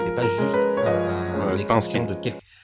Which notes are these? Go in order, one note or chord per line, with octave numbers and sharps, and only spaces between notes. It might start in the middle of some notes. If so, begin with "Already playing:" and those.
Already playing: F3 G#3 A#4
A#4
G#3 C#4
B4
C#5
F3 D#5
G#3 C#4
F3